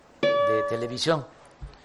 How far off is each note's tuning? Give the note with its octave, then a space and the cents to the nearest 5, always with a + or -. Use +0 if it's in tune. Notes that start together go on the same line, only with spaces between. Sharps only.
D5 -40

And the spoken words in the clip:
de televisión.